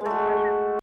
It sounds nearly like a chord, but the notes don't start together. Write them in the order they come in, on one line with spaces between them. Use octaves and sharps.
G#3 A3 F#4